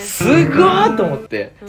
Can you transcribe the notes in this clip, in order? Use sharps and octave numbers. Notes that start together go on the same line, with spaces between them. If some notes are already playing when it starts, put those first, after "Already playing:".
F3
D3
D#3
G3
A3